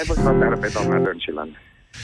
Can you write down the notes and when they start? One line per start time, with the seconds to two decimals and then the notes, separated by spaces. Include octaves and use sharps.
0.17 C#2 C3 F3
0.80 C3 F3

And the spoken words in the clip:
Ai văzut aseară pe doamna Dăncilă.